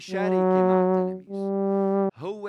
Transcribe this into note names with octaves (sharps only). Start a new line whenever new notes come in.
F#3
G3